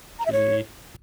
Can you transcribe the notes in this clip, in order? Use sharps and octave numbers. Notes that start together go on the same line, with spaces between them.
A#5
E5
C#5